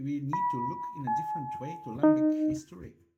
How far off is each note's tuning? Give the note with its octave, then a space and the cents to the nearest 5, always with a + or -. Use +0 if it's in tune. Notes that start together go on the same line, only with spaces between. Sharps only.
B5 -20
G#5 +45
D#4 -15